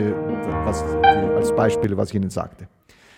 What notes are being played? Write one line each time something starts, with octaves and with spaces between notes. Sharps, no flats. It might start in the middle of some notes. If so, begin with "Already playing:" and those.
Already playing: A#3
D#3
A#3
D#2
A#3
D#3
D#3 G5
A#3
A#3
A#3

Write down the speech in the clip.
was, als Beispiele, was ich Ihnen sagte.